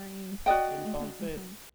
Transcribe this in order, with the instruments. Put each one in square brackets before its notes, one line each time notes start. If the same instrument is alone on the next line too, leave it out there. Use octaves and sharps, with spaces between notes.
[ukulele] F#4 D5 D#5 G5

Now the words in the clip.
ahí. Entonces,